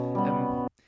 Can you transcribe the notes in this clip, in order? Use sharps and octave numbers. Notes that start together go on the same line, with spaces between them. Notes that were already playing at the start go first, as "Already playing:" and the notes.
Already playing: B2 C#4
G3 B3